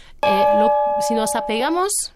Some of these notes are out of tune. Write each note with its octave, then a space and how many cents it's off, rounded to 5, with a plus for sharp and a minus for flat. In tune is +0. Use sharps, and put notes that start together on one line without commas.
D5 +0 G#5 +35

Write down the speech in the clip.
Eh, lo, si nos apegamos